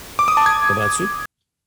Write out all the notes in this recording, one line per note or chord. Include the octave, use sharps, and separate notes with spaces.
D6
D#6
A5
G#6